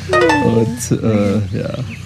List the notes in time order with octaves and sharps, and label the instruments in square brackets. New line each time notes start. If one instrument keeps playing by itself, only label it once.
[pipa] D#5
B4
A5